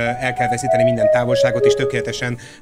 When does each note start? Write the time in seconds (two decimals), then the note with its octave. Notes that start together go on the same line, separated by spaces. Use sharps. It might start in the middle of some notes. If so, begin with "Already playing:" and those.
0.06 F#5
0.37 F#5
0.67 E5
0.99 D#5
1.29 C#5
1.60 G#4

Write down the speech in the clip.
el kell veszíteni minden távolságot, és tökéletesen